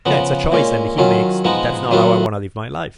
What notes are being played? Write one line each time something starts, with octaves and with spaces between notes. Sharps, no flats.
C#3 F3 B3
A#2 G#3 C#4
D#3 F#3 C#4 F4
F3 G#3 B3 D#4
D#3 F#3 B3 F4